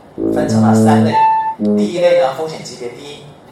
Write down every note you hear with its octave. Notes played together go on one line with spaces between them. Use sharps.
A1
A2
A5
G#2
C5